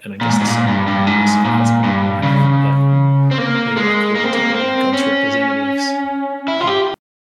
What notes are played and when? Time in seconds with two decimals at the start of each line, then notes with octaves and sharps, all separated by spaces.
0.21 A#2
0.29 G#2
0.40 G#2
0.48 A#2
0.68 G2
0.87 G2
1.07 G#2
1.45 A#2
1.84 G2
2.23 C#3
3.31 C4
3.38 A#3
3.77 G#3
4.15 A#3
4.24 C4
4.33 A#3
4.54 C4
4.93 C#4
6.48 E4
6.61 F4
6.67 G4